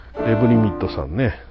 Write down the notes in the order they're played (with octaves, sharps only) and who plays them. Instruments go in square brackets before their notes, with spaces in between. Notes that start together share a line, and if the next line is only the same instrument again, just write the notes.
[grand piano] F3 A3 E4 A4 [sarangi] D4
[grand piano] F2 D3 F3